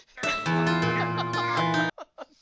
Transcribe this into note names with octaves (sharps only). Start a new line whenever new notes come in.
E5
E2
F4
A#2
F4
E3
D#4